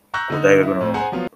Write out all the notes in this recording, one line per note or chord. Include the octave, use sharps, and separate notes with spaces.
A#5 C#6 E6 F#6 G6 A#6
D3 D#4
E4
A2 C4
G#4 C5 F#5 G#5 A#5
F3 F#3 B3 F4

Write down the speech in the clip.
こう大学の